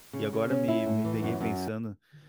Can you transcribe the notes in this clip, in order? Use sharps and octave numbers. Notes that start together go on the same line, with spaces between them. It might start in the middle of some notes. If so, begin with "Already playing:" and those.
C#3
C#3
C#4
E4
A2
E3
F#2
F#2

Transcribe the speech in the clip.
e agora me, me peguei pensando,